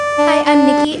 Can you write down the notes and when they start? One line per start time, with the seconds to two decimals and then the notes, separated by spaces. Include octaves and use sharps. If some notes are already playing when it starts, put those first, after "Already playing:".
Already playing: D5
0.18 D4
0.45 D4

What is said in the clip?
Hi, I'm Nikki.